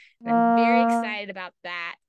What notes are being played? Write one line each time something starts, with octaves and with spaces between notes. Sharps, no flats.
A#3